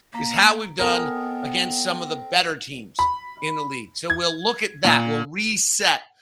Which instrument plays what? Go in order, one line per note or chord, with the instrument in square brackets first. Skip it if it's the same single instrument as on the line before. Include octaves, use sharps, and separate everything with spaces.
[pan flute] A#3 [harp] A#5 B6
[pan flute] B3 [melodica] C4 [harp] A4 D#5 G#5 [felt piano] A#4
[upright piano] B5
G#6
A#2